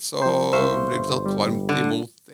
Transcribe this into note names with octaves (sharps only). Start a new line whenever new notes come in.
F3 C5
C2 C5 E5 F5 C#6
G1
G3
D3